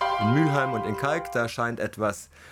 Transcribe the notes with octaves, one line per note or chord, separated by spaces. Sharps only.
G4 F5 G5 B5 C6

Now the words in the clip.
in Mülheim und in Kalk, da scheint etwas